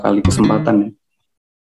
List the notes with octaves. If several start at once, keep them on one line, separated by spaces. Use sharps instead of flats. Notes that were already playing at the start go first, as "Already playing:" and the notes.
F#2
C3
G3
D#3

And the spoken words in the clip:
kali kesempatan.